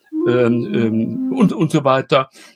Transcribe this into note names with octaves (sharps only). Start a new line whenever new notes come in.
D#4
F4
G#3
C4